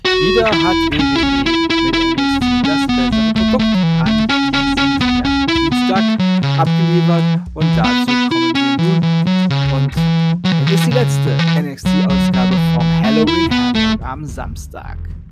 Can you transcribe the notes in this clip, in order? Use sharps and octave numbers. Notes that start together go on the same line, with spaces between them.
F#4
E4
C#4
E4
C#4
E4
E4
E4
C#4
B3
C#4
B3
A3
A3
A3
F#3
E3
A3
C#4
C#4
C#4
B3
C#4
E4
B3
A3
F#3
C#3
E3
E3
B3
B3
E4
C#4
E3
E3
F#3
C#3
E3
F#3
E3
C#3
E3
C#3
C#3
E3
F#3
F#3
F#3
F#3
E3
E3
A3
E4
B3
A3